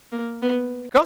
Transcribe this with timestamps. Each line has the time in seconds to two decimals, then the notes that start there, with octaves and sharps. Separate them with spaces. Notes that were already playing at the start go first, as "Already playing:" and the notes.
0.12 A#3
0.42 B3